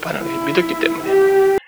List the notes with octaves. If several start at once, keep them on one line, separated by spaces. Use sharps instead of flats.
E4
G4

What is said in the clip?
반응을 믿었기 때문에